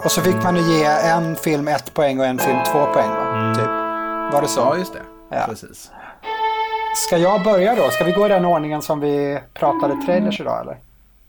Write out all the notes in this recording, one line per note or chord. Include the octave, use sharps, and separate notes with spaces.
A3 C#5
A3 E4 C5 G#5
A4
E5
D#5
E4
D4
C#4
G#3